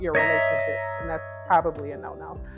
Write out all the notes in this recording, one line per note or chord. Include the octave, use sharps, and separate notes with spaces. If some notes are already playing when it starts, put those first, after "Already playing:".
C#5 D#5 E5 A#5